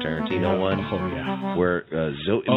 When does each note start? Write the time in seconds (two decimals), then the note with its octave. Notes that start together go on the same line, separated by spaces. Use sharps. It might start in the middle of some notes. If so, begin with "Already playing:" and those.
Already playing: B3
0.17 A3
0.30 F#3
0.43 G3
0.71 D2
0.98 F#3
1.12 C3
1.25 G3
1.41 G3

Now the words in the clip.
Tarantino Yeah. one Oh yeah. where uh, Zoe Oh.